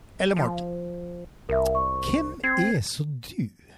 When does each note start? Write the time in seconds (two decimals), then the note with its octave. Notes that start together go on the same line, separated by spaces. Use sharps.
0.37 F3
1.49 C2 A#4 E5
1.75 C#6
2.43 C4 G#6 C7